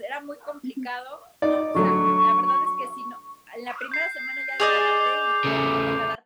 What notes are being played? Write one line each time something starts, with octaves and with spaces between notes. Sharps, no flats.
D#4 D5
D3 F#3 A3 C#6
C#6
G6 C7
G#4 D5 D#5 D6 G6 F7
C#3 A3